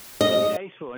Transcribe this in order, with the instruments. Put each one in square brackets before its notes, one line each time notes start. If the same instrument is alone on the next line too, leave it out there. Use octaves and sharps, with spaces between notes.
[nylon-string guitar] D#5